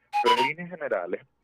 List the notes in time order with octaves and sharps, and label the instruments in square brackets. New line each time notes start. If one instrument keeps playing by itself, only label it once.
[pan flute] G#5
B5
A#5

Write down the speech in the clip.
Pero en líneas generales,